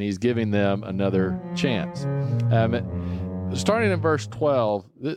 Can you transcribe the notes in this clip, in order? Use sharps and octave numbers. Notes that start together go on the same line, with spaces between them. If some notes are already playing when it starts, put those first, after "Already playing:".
G#2
A#2
A#2
F#3
F3
C#3
A#2
F#2
F2
F#2
G#2
A#2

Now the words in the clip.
He's giving them another chance. Um, starting in verse twelve,